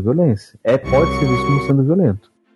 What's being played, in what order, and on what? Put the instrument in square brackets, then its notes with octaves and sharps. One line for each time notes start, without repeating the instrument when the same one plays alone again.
[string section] C2 F#3 C#6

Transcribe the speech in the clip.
violência. É, pode ser visto como sendo violento.